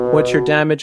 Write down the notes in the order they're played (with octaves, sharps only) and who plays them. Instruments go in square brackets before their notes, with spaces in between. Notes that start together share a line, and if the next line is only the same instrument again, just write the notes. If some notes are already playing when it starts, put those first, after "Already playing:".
Already playing: [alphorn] B2